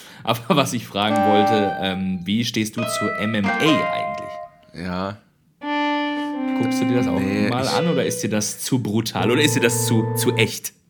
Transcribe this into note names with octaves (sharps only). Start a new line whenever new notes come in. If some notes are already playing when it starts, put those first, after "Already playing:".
D4 G5
D#5 E5
A#3 F4 G5
D#5 F5 C6
D4
C4
B4
A#2 B3 A4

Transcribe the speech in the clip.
Aber was ich fragen wollte, ähm, wie stehst du zu MMA eigentlich? Ja, Guckst du dir das auch nee, mal an oder ist dir das zu brutal oder ist dir das zu, zu echt?